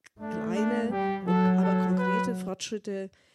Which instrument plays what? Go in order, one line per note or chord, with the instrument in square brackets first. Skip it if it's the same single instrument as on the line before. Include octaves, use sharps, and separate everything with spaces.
[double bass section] A3 [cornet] D4
[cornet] D4
[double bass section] G3 [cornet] G4
[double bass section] F#3 [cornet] A4
[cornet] A4
B4